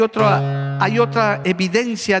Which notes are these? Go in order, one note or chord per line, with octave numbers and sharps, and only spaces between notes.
C#3